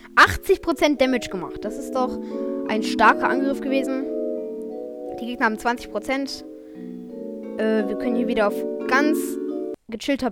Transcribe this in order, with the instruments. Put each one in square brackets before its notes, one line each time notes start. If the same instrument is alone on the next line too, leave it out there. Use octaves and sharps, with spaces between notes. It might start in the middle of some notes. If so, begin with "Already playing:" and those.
Already playing: [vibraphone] A3 C4 F4
F4 G#4 C#5
D#4 F#4 B4
D#4 G4 A#4 D#5 F#5
D#4 F#4 A4
B3 D#4 G#4 C5 E5
A3 D4 F#4 B4
A#3 C#4 F#4 A4 C#5
G#3 B3 D#4
F4 A#4 D#5 F#5
A3 D4 F#4
D#4 F#4 A4 C5 E5
B3 E4 A4 C5 D#5
G3 A#3 D4
D4 F#4 B4 D#5 F#5
F4 G#4 C#5 F#5
C4 E4 A4
G3 A#3 D#4 G#4 C#5
C4 E4 A4 D5 F#5
D#4 G4 C5
F#3 B3 E4 A4
A3 D4 F#4 A#4 C#5
A3 C#4 E4 G4 C5
C#4 F#4 B4 D#5 F#5
F#3 B3 E4 A4 C5
A#3 D4 F#4 A4 D5
A#3 C#4 F4 G#4
D4 F#4 A4
D#4 F#4 A4 D5 F5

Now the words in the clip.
80% Damage gemacht. Das ist doch ein starker Angriff gewesen. Die Gegner haben 20%. Äh, wir können hier wieder auf ganz gechillter